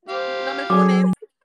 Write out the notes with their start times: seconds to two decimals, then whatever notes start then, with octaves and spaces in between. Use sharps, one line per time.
0.09 G4 C5 F5
0.70 F#3 G#4 A4 D5 G#5 D6